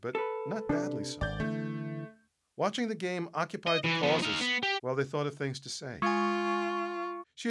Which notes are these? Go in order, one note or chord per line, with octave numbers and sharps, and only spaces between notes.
A4 B4
C3 D4
G#1 D5 G6
D3 E3 A3
D#5
E3
F3 B3
D#4 F5
B3
G4
G#3 F4 G#5 C#6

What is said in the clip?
but not badly so. Watching the game occupied the pauses while they thought of things to say. She